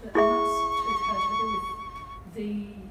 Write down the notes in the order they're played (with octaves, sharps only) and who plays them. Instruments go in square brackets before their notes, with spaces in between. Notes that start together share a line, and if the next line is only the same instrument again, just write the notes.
[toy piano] E4 G#4 E5 [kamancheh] C#6